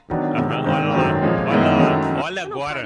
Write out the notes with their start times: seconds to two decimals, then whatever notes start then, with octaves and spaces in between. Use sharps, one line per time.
0.10 D#3 F#3 B3 D4
0.38 C3 D#3 G#3
0.65 G#2 D#3 G#3 C4
0.94 F#2 D#3 F#3 A3 C4
1.22 A#2 F3 G#3
1.50 F#2 D#3 G#3 B3 E4
1.79 F#2 D#3 F#3 A3